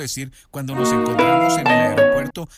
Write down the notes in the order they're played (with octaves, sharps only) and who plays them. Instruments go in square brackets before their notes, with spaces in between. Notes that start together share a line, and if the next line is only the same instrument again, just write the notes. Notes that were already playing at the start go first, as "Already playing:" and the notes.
[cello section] A#3 D#4 F#4
[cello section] E3 F5 [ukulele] E4 B4
[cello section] D#3 B3 C#4 [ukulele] D#5 A5
[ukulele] C#5